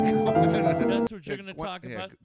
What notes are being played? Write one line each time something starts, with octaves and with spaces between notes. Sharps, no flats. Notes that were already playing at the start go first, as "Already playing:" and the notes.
Already playing: D3 A3 G5
E5
E3 F5
E5
A#3